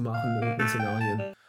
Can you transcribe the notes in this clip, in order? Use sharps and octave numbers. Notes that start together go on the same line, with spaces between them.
F5
A#3
A3
G5
A5
G3